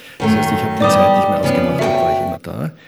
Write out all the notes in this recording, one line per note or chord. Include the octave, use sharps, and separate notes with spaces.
F#2 D#3 A3
G3 B3 D#4 D5 D6 D#6
C#3 F3 B3
F#4 A4 E5 G5